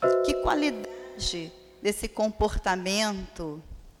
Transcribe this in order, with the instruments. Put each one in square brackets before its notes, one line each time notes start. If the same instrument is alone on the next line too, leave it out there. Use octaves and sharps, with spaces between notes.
[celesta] F#4 B4 C5 D#5 E5 E6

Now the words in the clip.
que qualidade desse comportamento